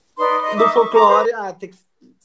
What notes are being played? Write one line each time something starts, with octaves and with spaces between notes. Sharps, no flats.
D#4 B4 D5 C6
D#5
D#4 E5 D6
C#6
A#5 D6
B4 C5